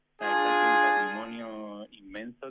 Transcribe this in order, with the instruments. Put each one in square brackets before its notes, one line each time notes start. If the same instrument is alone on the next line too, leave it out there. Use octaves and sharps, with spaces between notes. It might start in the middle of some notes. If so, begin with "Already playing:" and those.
[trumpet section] D4 F4 G#4